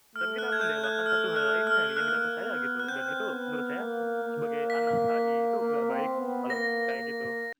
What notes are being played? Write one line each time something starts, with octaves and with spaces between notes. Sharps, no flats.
A3 F6
F#6
G#6
G6
F#6
F6
F#6
F6
A#3 F#6
B3
F#6
C4 G6
B3
A#3
A#3
B6
A#3
C4
B3
A#3 A#6
A#3